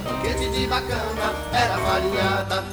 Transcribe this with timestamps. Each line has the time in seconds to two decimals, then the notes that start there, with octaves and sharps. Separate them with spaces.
0.06 C4 D#4
0.33 C3
0.95 C#4
1.16 A#3 D4 D#4
1.76 A3 C4 C#4 F#4
2.12 A3 F#4 B4 D#5